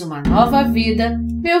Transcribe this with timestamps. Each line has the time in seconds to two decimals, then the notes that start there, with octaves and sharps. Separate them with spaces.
0.25 D#2 A#3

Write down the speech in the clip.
uma nova vida, meu